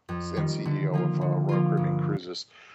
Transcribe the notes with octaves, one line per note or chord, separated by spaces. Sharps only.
F2
D#3 G3
D3
F3 A#3 F4
D3
F3 A#3 F4
G1